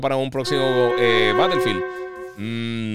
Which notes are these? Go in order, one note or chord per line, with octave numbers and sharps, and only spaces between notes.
F#4 C5